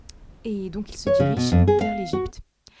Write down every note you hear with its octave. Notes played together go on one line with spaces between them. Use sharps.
C#5
C#3
B2
F2
G#4
F5
F#4